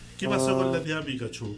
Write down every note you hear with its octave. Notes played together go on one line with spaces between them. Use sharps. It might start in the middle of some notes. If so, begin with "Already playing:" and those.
C3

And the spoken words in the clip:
¿Qué pasó con la tía Pikachu?